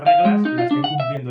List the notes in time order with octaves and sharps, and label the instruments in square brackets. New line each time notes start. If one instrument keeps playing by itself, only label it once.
[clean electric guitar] F5
G#3
D#4
F4
D4
F#5
E5